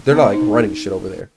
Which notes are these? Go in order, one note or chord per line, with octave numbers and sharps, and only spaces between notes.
B3
C5
D#4